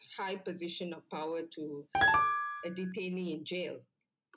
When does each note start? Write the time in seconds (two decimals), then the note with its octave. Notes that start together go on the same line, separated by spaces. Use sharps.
1.95 G5
2.01 G#6
2.08 A5
2.14 D6